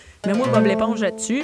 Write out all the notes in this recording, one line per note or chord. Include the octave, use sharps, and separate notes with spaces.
G#3
F3
B2
A3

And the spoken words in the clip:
mets-moi Bob l'éponge là-dessus.